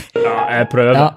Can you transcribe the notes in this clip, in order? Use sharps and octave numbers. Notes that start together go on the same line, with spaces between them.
A#4
F5
G#5